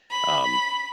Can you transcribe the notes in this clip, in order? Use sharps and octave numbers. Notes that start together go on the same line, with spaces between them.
B5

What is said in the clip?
Um,